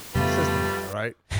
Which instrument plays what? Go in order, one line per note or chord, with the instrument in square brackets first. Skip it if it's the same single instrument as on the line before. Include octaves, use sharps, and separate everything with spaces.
[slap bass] F2 C#3 B3 [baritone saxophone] G3 [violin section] A3 F4 B4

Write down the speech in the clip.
the system guy, right?